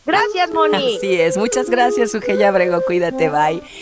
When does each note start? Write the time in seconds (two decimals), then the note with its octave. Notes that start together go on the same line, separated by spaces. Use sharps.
0.10 G#4
0.31 A4
0.52 G#4
0.73 A4
0.95 B4
1.06 C5
1.16 C5
1.27 C5
1.38 B4
1.52 G#4
1.66 F4
1.80 G#4
2.23 B4
2.37 C5
2.51 D5
2.65 C5
3.08 C4
3.29 D4
3.51 D4